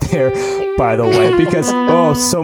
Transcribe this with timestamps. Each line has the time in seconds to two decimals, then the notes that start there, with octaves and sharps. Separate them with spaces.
0.10 G4
1.02 F#4
1.32 F4
1.63 B3